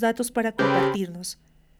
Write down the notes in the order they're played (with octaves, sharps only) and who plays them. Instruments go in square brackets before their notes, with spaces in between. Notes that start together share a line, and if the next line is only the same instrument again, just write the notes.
[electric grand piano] C#3 [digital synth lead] G4 [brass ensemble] A4 B4 [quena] C5